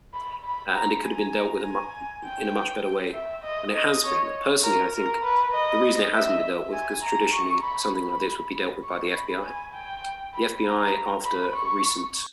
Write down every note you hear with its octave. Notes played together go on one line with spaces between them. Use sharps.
B5
B5
A#5
G#5
A#5
G#5
G5
E5
D#5
D#5
C#5
A#4
A#4
B4
D#5
E5
G#5
A#5
C#6
B5
B5
C#6
B5
G#5
G5
B5
A#5
B5
C#6